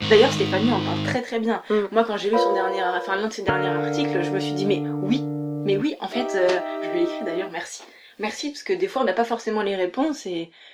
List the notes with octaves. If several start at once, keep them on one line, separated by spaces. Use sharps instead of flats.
G#2 D#3
F4 A#4 B4 C#5 F5 B5
D3 A#4 F5
D#4 G4 E5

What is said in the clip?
D'ailleurs, Stéphanie en parle très très bien. Mm. Moi, quand j'ai lu son dernier, enfin l'un de ses derniers articles, je me suis dit, mais oui, mais oui. En fait, euh, je lui ai écrit d'ailleurs, merci, merci, parce que des fois, on n'a pas forcément les réponses et